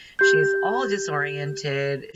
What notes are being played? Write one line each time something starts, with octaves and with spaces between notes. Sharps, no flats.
G4 G6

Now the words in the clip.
She's all disoriented.